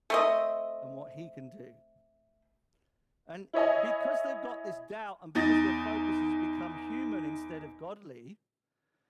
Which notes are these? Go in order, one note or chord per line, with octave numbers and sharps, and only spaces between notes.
A3 C4 D#5
E4 C#5 D#5 G#5
E2 D#4 A6 A#6